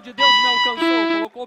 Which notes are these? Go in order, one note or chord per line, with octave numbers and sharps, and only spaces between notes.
B5
E4